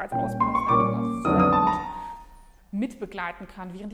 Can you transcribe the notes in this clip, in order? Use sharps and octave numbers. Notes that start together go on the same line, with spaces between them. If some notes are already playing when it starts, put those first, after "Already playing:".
A#2 G3 A#3 C#4 G5
C6
C#6
A#2 G3 A#3 C#4 D6
F2 D3 F#3 B3 D4 D#6
D#6
A5
A#5